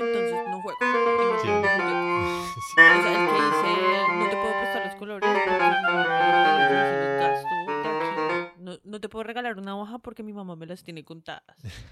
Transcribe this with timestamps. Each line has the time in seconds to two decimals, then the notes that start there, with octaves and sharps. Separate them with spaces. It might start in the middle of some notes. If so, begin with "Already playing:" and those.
Already playing: A#3
0.32 A5
0.45 G#5
0.57 A5
0.68 B5
0.81 B3 C6
0.94 A#3
1.06 A#3
1.18 A#3
1.30 A3
1.47 G#3
1.63 G3
1.79 F3 F#5
1.91 G5
2.04 C6
2.16 C#6
2.77 E3
2.89 F3
3.02 F3
3.14 F3
3.26 D#3 C6
3.39 D3
3.51 D#3
3.63 F3
3.75 F#3
3.92 G3
4.08 F3
4.24 G3
5.22 G#3 B5
5.34 G3 A#5
5.47 F#3 A5
5.59 F3 G#5
5.71 G5
5.83 F5
5.88 F3
5.96 F#5
6.04 E3 G5
6.20 F3
6.32 F3
6.45 D#3
6.56 C#3
6.69 C#3
7.18 G#5
7.43 A5
7.67 D3 A#5
7.84 D#3
8.00 E3
8.16 D#3
8.29 F3